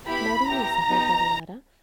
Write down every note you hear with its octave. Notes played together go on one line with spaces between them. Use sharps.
B3 E4 G4 B5
B3 E4 G4 A#5
B3 D#4 G4